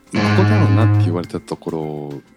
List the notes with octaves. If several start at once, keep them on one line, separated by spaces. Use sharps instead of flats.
G#2 G#3